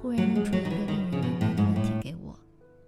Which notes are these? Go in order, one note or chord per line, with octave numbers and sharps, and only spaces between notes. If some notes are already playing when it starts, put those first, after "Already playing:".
F#3
G#3
F#3
D#3
E3
D#3
C#3
B2
A2
G#2
A2